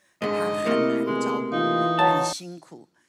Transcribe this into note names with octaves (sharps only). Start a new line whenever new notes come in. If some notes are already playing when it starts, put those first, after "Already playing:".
G#2 D3 G#4 D#5
C3 A3 A#3 E4
B2 G#3
E3 D#4 F4
F#3 A5